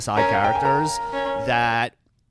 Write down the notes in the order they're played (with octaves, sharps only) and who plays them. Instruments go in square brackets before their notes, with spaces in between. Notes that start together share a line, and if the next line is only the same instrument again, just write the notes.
[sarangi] C#4 [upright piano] A#4 A#5
[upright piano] F5
G5
G#5
A#4 A#5
[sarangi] C#4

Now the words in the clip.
side characters that